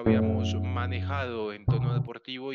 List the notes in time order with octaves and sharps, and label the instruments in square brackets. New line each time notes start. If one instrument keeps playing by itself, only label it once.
[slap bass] F#2 [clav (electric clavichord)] A2
[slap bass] B2 D3 D#3